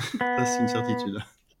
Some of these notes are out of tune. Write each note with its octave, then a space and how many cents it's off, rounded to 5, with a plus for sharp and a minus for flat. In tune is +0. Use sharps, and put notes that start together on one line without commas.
B3 -10